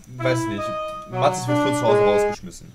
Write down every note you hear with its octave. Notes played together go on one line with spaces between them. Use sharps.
E4
D#5
F#3
D4
G#3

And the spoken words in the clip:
weiß nicht, Mathis wird von zu Hause rausgeschmissen.